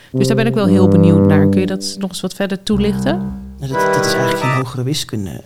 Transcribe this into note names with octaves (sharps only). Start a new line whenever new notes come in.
C3
G2
C2
D#3 G3 E4 B4
D#5 E5 A5 A#5 D6 D#6